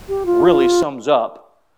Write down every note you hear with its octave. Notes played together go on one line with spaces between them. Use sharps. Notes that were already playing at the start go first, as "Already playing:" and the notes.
G4
F4